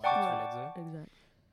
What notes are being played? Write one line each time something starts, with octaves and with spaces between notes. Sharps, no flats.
D5 F#5 G5 A5 C#6 D6